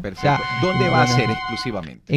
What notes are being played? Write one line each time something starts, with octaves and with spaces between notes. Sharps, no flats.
F#5 C6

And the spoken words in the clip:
Perfecto. ¿Dónde va a ser exclusivamente?